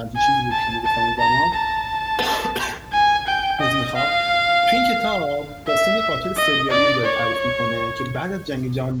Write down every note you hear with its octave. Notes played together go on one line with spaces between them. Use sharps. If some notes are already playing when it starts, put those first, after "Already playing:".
G#5
A5
A5
A#5
A5
G#5
G5
D#5
F5
E5
D#5
D5
C#5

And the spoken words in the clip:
همچین چیزی بود که می‌گفتم اون زمان. از می‌خوام. تو این کتاب داستان قاتل سریالی رو داره تعریف می‌کنه که بعد از جنگ جهانی